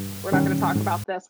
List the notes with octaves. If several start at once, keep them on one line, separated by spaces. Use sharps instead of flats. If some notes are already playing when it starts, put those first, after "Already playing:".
Already playing: G2
D#3 G3 C#4
G#2